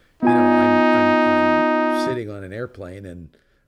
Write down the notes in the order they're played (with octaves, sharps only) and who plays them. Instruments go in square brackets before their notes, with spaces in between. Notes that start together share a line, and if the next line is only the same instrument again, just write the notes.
[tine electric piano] B3 F4 G#5 [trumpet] D#4